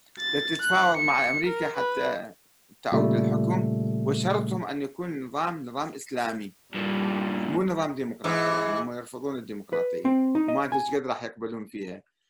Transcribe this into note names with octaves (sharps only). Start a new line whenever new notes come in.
A6
F#6
C#7
A#4
B4
A#2 C#3 G3 A3
G2 A#2 G3
G#2 E3
B4
C4
D#4
D#5
G#5